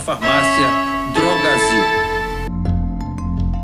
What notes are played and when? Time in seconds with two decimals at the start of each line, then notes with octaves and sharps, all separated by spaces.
0.22 C#4 C#5 E5
1.15 E4 A4 A5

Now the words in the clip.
farmácia Drogazil.